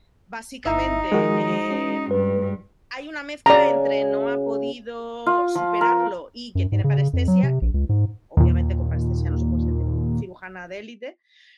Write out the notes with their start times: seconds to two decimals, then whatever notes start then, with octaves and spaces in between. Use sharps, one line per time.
0.66 G1 D#4 E4 E5 A#5
1.12 D#3 F3 G#3 F#4 A#4
1.71 C#4
2.11 G2 B4
3.46 C#3 F#4 D5 G#5 A#5
5.26 F4
5.55 F3
5.81 A#4
6.55 F#2
6.72 G#2
6.84 C#3
6.98 C#3
7.13 F2
7.28 F#3
7.43 C3
7.62 A#1
7.74 C#2
7.89 G#2
8.37 D#2 A#2